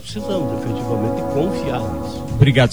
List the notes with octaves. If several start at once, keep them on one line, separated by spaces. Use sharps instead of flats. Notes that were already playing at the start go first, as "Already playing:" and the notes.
D2 G#2 E3 G#3 B3 C#4